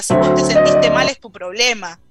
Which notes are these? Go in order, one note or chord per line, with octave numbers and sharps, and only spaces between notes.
D2 D3 F#3 A3 C4 E5
D#5
D5
D#5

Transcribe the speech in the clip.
si vos te sentiste mal es tu problema.